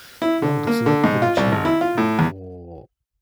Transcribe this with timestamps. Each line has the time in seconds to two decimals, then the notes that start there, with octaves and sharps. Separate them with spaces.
0.22 E4
0.42 D3
0.67 A#3
0.86 D3
1.04 G#2
1.22 F4
1.37 C2
1.52 G#1
1.65 E4
1.81 F4
1.98 A2
2.19 E2